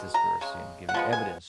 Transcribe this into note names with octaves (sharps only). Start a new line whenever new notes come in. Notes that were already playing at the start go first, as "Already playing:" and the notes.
Already playing: B2 G#3
A#5
C#3 G#3
F#5
F3 G#3 B3
G#5